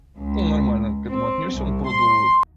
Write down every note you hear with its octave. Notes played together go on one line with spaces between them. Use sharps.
C#2
C4
C2
C6